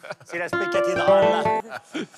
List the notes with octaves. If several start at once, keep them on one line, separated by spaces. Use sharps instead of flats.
F4
D5
G5
G3
A3
A3